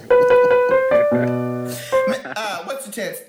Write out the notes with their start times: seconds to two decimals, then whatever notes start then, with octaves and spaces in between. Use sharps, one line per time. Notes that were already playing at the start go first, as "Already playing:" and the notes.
0.10 B4
0.30 B4
0.51 B4
0.71 C5
0.91 D5
1.12 B2
1.92 C5